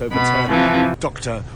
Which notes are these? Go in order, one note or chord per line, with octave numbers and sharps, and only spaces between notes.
B2 B5
C3 E3 F3